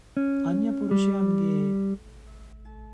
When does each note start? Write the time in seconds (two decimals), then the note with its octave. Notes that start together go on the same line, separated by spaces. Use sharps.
0.17 C#4
0.91 G3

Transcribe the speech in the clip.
අන්‍ය පුරුෂයන්ගේ